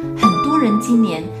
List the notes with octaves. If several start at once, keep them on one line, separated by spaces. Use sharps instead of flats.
D6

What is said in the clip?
很多人今年